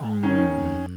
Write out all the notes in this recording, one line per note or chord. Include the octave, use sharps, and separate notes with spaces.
D#3 C#4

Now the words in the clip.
ううん。